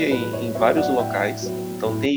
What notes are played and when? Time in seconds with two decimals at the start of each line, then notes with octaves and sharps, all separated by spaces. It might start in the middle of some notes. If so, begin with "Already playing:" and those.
Already playing: F#3 B3 B4 D5
0.11 A2 B4
0.33 C#5
0.55 B3 C#5 E5
0.59 F#3
0.77 D5 F#5
0.98 A2 E5 G5
1.42 F#3 B3
1.85 A2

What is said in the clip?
em, em, vários locais. Então, tem